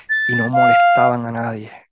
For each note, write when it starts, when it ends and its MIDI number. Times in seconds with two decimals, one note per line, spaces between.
0.09 0.45 93
0.53 1.07 77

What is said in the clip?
y no molestaban a nadie.